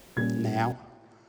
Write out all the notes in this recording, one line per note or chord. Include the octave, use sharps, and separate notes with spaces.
A#2 G3 A#3 C#4 G#6